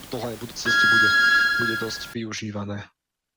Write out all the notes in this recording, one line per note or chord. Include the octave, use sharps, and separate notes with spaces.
F6 G#6